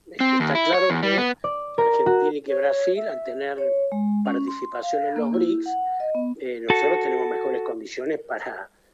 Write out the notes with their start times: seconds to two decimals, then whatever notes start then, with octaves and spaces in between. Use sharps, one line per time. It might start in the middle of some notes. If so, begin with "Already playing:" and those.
0.20 C4
0.40 D#2
0.55 E4
0.74 C#5
0.90 E2
1.03 G3
1.18 B3
1.44 D5
1.78 A#4
2.06 F#4
2.48 C#5
2.96 E5
3.58 C#5
3.92 G#3
4.26 C#4
4.48 C6
4.83 F5
5.16 A#3
5.34 E4
5.66 F#5
6.00 D#5
6.15 B3
6.70 F#4 A4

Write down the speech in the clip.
Este, está claro que, Argentina y que Brasil, al tener participación en los BRICS, eh, nosotros tenemos mejores condiciones para